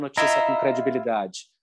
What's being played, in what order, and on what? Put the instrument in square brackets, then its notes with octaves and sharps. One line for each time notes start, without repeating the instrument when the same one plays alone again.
[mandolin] E4 F4 E5 [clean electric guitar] D#5 [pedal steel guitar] A#5